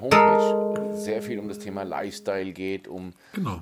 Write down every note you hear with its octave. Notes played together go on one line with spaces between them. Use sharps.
G#3 A4 A#4